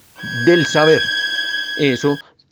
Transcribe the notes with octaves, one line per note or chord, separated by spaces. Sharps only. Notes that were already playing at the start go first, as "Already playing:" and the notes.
G6 G#6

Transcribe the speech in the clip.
del saber. Eso